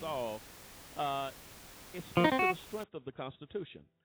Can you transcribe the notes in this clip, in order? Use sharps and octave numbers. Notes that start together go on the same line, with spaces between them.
F3
D#4
C4
F#4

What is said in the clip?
saw, uh, it speaks to the strength of the Constitution.